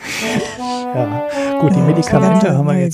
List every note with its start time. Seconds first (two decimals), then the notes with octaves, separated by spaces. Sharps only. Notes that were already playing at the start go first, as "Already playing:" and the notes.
0.22 E2 D3 A3
0.59 B3
0.96 G2 D3 D4
1.35 C#4
1.72 F#2 D3 B3
2.09 A3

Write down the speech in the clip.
ja, gut, die Medikamente haben wir jetzt.